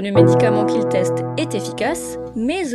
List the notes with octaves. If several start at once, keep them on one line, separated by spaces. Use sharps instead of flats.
B2 E3 B3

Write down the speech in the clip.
le médicament qu'ils testent est efficace, mais